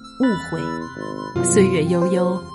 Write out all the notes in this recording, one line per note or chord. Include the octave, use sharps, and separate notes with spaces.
B5 F#6 A6
E2
G#1
E2 G2 C3 F#3 F4
A#1 C5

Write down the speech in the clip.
误会，岁月悠悠，